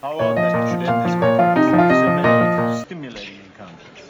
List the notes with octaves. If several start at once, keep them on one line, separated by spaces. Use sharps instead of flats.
A#2 C#5
F3 D#5
A#2
F3
A#2 F5
F3
A#2 C#5
F3 F4
C3 D#4
D#4
F3
F4
C3 D#5
F3
A#2 D#5
F3
A#2